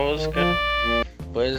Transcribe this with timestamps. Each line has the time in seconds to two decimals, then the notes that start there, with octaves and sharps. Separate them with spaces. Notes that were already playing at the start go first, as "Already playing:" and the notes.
0.13 D#3
0.35 F3 D5
0.81 A#2